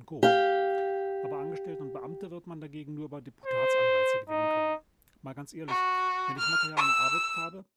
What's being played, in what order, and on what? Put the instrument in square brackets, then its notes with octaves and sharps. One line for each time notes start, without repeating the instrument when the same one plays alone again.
[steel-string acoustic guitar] G4 F5
[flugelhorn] C5
D#4
[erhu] F#4
F6
E6